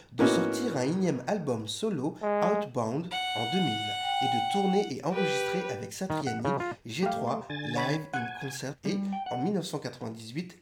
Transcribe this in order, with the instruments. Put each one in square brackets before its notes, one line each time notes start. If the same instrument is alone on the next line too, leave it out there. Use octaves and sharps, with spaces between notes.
[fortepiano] A2 A#3 B3 C#4 D#4 F#4
[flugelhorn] G#3
[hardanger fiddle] F#5
[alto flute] G5
[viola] G4 B4
[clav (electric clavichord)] D#3
F#5
C#3
F4
[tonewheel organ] A3 [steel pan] G4 F5
[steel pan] C6
[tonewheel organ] D3 G#5 A6
[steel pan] C#5 B5
[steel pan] F#5 [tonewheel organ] G#5
[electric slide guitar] G3
G5
F#5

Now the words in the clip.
de sortir un énième album solo, Outbound, en 2000, et de tourner et enregistrer avec Satriani G3 Live in Concert et en 1998